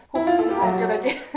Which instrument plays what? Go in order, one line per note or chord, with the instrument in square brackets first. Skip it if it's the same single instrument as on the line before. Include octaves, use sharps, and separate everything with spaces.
[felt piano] E4
F4
A4
G4
F#3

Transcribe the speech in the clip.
Huh, tuli right. jotenkin